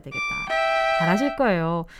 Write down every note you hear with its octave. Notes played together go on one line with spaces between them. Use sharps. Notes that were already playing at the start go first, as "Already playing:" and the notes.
D6
E5 G5